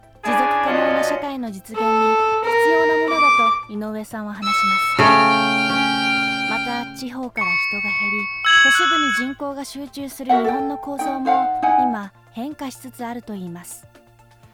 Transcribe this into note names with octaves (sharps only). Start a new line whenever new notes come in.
C#3 D4 E4 G#4 D5 G#5
F3 F#3 C#4 D4 F4 D#5
A4
A#4
D6
C#6 E6
C#3 A3 G5 F6
C#4
C#6 C#7
E6 G#6 F#7
F#6 G#6
F#4 A#4 E5 F#5
A4 G5
D#4 G5
D#4 C5 F5 F#5
D#4 E4 F#5 G#5